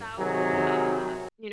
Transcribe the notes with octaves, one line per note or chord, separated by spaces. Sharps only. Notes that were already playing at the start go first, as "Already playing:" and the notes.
C3 D#3 F#3 G#4